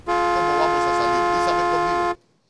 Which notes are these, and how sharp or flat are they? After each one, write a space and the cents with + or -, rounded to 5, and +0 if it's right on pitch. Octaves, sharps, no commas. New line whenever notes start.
F4 +5 G#4 +45